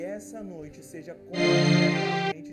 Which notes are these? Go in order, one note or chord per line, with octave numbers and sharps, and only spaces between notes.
D3 F3 F4 D#5 C7
G4